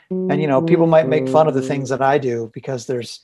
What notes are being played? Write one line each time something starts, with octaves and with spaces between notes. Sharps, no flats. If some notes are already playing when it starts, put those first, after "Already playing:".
F#3
E3
C3
C3